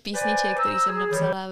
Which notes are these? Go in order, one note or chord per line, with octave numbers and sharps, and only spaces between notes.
B4 C5 D5 G#5
C5 A#5 E6
G#4
D#3 E3 G3 C#5